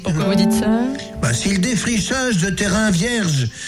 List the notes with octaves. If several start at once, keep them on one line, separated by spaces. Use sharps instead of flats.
F#2 G3 A3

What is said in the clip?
Pourquoi vous dites ça Bah, si le défrichage de terrain vierge,